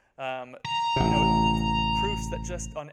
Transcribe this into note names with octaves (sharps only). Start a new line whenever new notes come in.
A#5
A1 C3